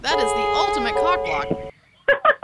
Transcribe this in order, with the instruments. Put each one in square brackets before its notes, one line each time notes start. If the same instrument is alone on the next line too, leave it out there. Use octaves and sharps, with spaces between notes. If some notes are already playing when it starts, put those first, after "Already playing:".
[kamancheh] G#4 [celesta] A4 C#5 F#5 B5
[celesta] A4 C#5 F#5 B5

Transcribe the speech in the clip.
That is the ultimate cock block.